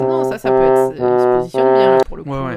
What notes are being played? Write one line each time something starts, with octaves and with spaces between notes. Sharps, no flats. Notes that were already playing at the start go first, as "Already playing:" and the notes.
Already playing: C3
C3
B2
C3